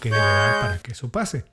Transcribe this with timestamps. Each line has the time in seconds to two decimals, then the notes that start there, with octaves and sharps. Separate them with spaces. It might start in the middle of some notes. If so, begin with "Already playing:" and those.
0.12 G#3 C#5 G6